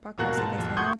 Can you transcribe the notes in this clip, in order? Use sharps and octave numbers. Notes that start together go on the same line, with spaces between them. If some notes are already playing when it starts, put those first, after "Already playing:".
F1 B2 A#3 F#4 A#5 F#6
G#2 A5
F1
F#5 C6 C#6 D#6 G6 G#6